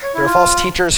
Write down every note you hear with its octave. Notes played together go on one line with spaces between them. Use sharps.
C#5
E4
F4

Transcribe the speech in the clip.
There are false teachers